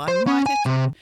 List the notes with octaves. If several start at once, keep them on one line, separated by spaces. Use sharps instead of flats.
C5
C#4
G#5
C3